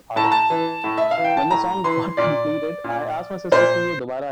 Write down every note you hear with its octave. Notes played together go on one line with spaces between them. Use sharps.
A2 A5
A#5
A5
E3
A2
E5
F5
E3
G5
A5
A2 A#5
E3 C6
A#2 D5
A#2
A#2 C5